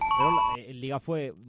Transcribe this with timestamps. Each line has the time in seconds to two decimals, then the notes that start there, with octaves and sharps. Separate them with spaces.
0.01 A5
0.11 C#6
0.20 B5